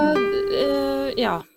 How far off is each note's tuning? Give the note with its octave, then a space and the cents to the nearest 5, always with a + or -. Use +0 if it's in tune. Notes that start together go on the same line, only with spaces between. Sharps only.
G4 +25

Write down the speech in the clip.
øh, Ja.